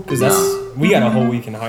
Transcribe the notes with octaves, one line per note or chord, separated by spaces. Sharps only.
F4
G4
A3
G3
A3
A3
A#3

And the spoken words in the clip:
Because that's No. we got a whole week in high school.